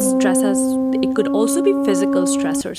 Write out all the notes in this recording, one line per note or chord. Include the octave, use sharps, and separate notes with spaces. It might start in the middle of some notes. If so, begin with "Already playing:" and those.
Already playing: C4
C#4